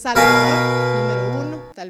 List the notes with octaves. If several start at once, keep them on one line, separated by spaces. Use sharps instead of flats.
B2 A#4 B4 F5 G#5